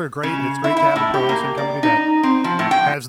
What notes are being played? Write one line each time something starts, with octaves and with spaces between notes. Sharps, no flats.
C#3
E4
E4
A2
G4
A#3
D5
D#4
C4
F3
A2
G5